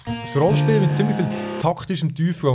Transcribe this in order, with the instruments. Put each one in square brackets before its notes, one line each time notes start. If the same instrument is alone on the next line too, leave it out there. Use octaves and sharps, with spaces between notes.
[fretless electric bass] A#2 [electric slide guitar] A#3
[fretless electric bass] D3 [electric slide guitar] F3
[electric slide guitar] G#2
F3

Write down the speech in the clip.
ein Rollenspiel mit ziemlich viel taktischem Tiefgang.